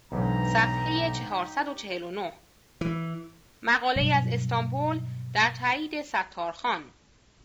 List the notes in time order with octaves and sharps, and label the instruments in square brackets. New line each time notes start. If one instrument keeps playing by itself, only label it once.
[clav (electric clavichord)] B1 [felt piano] G#2 D3 E3 [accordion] D#4 G4 [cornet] A#5
[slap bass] E3
[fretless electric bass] G2 B2 F#3 G3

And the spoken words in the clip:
صفحه 449 مقاله از استانبول در تایید ستارخان